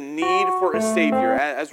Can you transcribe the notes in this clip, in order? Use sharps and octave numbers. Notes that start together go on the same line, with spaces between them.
F#4
A3
C4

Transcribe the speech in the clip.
need for a savior as